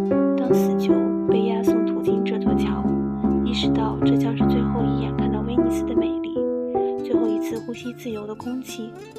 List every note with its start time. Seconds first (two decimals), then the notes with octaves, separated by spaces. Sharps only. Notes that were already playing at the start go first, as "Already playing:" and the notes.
Already playing: G3
0.11 C#4
0.50 G3
0.89 E4
1.28 G3
1.67 E4
2.07 G3
2.46 C#2
2.85 C#2
3.24 C#2
3.63 C#3
4.02 C#3
4.40 C#2
4.79 C#3
5.18 C#2
5.58 E4
5.97 E4
6.36 B3
6.75 G4
7.14 E4